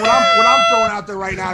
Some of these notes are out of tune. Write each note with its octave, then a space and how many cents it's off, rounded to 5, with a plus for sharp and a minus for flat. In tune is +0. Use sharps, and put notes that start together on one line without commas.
E5 +35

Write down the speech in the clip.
when I'm when I'm throwing out there right now.